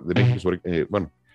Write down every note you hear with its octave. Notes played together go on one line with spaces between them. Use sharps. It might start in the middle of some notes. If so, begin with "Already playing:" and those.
B2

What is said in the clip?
de México sobre, eh, bueno,